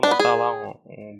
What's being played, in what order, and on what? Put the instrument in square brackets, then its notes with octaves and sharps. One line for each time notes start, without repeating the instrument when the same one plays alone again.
[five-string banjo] D4
B3
G#4